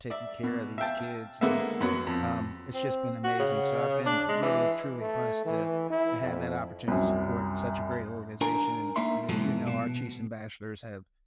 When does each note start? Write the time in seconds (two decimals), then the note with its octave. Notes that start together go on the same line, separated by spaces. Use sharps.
0.10 D5 E5
0.43 B2
0.78 E5 F5 G5 A5
1.41 D3 G#3 A#3 B3 A4 E5
1.81 F#2 F#3 B3
2.07 F2
2.74 C4
3.24 F#4
3.39 C#3
4.06 D4
4.29 G#3
4.42 E3
5.01 A3
5.45 E3
5.90 E4
6.22 F2
6.88 C2 F#2
8.41 D4 A#4 G#5 A#5
8.96 A3 A#3 D#4 A#4 E5 C6
9.29 G#2 B2 E3 F#3 A3 B3
9.67 B2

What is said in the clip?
taking care of these kids. And um, it's just been amazing. So I've been really, truly blessed to, to have that opportunity to support such a great organization. And, and as you know, our Chiefs ambassadors have